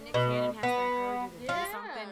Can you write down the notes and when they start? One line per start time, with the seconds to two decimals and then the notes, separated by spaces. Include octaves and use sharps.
0.14 B2
0.63 B3
1.49 F4